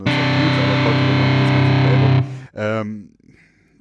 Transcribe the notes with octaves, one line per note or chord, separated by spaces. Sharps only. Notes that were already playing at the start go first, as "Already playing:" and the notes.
C3 D4